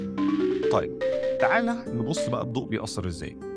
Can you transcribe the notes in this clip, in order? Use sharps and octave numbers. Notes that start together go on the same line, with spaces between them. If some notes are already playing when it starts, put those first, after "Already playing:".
Already playing: A#4
D4
D#4
F#4
G4
A4
C5
D5
C5
C5
D5